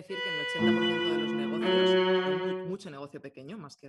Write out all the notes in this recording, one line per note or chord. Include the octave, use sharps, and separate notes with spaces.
B4
A2 F3
F#3